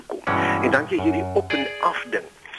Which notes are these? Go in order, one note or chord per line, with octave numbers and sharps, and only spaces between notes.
G2 B2 E3 G#3 C#4
F#2
G#4 D5